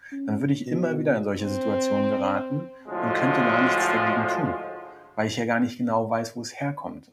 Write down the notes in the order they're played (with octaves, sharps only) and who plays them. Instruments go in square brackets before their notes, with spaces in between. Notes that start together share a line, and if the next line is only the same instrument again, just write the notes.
[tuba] C#4
B2
[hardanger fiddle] C4
[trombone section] A2 D3 F3 G#3 F#4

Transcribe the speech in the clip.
dann würde ich immer wieder in solche Situationen geraten und könnte gar nichts dagegen tun weil ich ja gar nicht genau weiß, wo es herkommt.